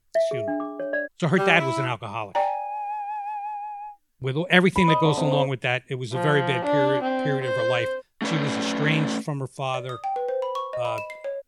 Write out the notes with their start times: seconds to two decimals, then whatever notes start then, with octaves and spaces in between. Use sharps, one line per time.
0.15 E5
0.31 G#4
0.48 D4
0.60 D6
0.80 C#5
0.93 D5
1.37 G3
1.58 E4
2.35 D5 G5 G#5 A#5
4.76 B5
4.88 D#5
5.05 D3
5.17 C3
5.32 C#6
6.13 F3
6.65 D4
7.03 C4
7.44 C5
8.22 A3 C#4 B4 D5
9.74 D5
9.89 D#6
10.04 G5
10.16 B4
10.29 C5
10.42 B5
10.55 C#6
10.73 D#5
10.85 B5
10.98 E7
11.10 C7
11.24 C#5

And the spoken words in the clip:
Excuse me. So her dad was an alcoholic. With everything that goes along with that, it was a very bad period period of her life. She was estranged from her father. Uh,